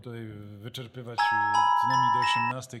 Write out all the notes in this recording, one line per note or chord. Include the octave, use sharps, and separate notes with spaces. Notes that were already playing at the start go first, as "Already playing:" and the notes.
G#5 A#5 E6 G#6
G#5 B5
B5 A6
A#6 E7